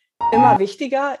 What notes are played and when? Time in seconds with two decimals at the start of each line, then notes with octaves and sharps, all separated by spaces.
0.21 A#5
0.33 B2 A#3 C#4 G#5